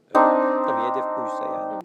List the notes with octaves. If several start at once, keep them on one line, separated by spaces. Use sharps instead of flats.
C4 D4 D#4